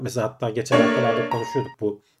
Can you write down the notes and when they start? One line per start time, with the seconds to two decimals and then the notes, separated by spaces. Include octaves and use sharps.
0.72 A3 A#3 D4 C#5
1.31 A#5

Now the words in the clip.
Mesela hatta geçen haftalarda konuşuyorduk bu